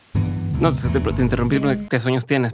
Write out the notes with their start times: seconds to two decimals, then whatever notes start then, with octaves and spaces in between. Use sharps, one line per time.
0.14 G2 D3 E3 B3
0.53 C#2 B2
0.84 E2 E3 A3
1.10 G1
1.53 G#3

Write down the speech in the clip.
No, te, interrumpí, ¿qué sueños tienes?